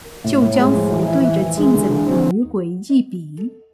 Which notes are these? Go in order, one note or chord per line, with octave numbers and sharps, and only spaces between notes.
A2
A2
G#3
F3
E3
E4
E3
E3
G#3
D3
D3
C4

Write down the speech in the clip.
就将符对着镜子里的女鬼一比。